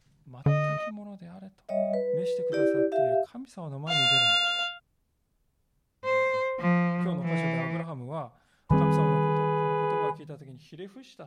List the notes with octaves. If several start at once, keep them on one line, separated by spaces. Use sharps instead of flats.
D3 D#5
G3 C#5 D#5 E5
B4
E4 G4 D5
G4 E5 F5
F5
C5
F3
E3
D#3 G3 C4 G#4 B4